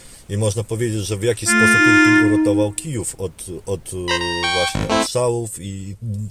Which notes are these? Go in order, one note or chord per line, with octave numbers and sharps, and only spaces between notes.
A3 F4
D#4
C5 A#5 B5
A#5
G5 C#6
G#1
A3 C4 E4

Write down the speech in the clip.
I można powiedzieć, że w jakiś sposób Irpiń uratował Kijów od, od e, właśnie obstrzałów i